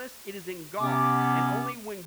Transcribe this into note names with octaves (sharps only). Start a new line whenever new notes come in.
C3 B3 C#4 D6